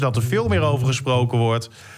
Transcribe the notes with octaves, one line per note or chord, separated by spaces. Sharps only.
A2
B2
F#2
A2
B2
C#3
A2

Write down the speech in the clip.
Dat er veel meer over gesproken wordt.